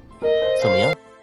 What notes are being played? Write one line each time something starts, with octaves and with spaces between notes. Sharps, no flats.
A#4 D#5
C5
C5 F5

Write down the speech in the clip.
：“怎么样？